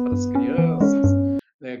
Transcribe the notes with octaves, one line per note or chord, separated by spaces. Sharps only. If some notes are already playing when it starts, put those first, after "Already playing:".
Already playing: B3
G2
C#4
E3
G#3 C#4
G2